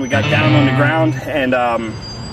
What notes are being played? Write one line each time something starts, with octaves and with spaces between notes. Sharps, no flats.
G#2
D3
A2
C3